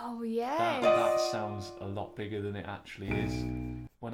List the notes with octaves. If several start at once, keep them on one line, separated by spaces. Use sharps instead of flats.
F4 D5 D#5 F#5
B1 D7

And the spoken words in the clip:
oh that, yes. that sounds a lot bigger than it actually is. When